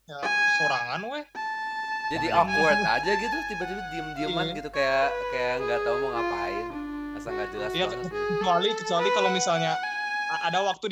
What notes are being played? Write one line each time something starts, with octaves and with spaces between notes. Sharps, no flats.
G#5
A5
G#5
A5
G#5
F#5
F5
C#5
B4
G#4
F4
D4
F#4
F#4
G#4
A4
B4
F#5
F#5
G#5